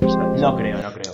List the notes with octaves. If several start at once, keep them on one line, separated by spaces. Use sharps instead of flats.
F3 G#3 C4 G4 C5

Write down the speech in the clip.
rusa. eso. No creo, no creo.